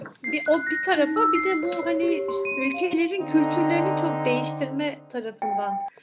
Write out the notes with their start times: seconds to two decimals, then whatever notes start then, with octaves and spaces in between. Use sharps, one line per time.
0.24 C7
0.46 F#6
0.67 A#6
0.94 D#4
1.16 E6
1.35 C7
1.63 C#5
1.83 C#5
2.03 G4
2.28 C6
2.45 D#7
2.74 F5
3.19 D3 C4 D#4
5.42 G5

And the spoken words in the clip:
bir, o bir tarafa bir de bu hani ülkelerin kültürlerini çok değiştirme tarafından.